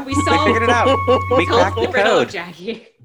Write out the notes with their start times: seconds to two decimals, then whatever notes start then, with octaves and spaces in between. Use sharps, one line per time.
0.12 F#2 C#6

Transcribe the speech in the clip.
We we solved, figured it out. We solved cracked the riddle of code. Jacque.